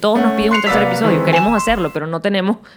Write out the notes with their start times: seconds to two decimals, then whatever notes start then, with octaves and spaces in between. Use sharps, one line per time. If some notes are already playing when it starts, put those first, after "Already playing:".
0.15 A3 C#4 F#5
0.51 C6 F#6 C7 C#7 F7
0.66 C2 A#3 B4 D5 E6 B6
1.03 D#3 E3 G#3 C4
1.33 G#5 E7
1.58 C6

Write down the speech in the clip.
Todos nos piden un tercer episodio. Queremos hacerlo, pero no tenemos